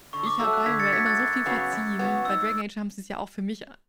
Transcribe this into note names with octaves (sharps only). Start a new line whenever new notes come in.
D3 C#6
D6
F#3 A3 E6
F#6
D3 G#6 B6
A6 C#7
F#3 A3 G#6 B6
F#6 A6
F#2
C#3 F#3 B3
F#2
C#3 F#3 B3
G#2 E6